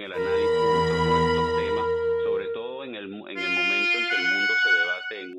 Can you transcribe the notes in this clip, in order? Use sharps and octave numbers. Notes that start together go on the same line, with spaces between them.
E2 A#4 B5
F4
F#5